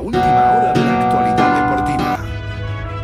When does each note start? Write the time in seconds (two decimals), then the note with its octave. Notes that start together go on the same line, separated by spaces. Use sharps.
0.13 B2 F#3 A#3
0.75 B2 F#3 A#3
1.38 G3 B3 D4 F4
1.99 G3 B3 D4